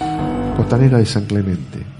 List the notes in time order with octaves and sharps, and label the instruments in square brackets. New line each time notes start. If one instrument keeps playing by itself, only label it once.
[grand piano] D#3 F#5
G1
G1
G1